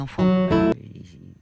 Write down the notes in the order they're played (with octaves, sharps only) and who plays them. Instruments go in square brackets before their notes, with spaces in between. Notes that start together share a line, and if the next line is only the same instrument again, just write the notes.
[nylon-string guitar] F#3
A3 E4